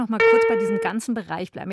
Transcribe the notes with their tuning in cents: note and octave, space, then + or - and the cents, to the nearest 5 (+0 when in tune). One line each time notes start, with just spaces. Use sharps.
A#4 -45